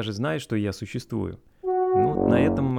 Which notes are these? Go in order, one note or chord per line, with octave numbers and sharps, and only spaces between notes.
F#4
F#1